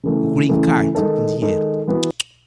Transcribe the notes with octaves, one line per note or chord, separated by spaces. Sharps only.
C#3 E3 A3
C#3 E3 A3
D#3 G#3 D#4 A4
D#3 G#3 D#4 A4
E3 B3 F#4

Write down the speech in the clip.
o green card com dinheiro.